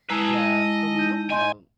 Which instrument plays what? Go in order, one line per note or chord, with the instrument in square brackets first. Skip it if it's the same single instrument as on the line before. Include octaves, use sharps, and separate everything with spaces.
[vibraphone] G#3 E4 A5 [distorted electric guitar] G#4 B4 [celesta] A#5
[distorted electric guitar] D#5
[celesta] D#4 G6
[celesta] D#5 C6 G6 [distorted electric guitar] G#5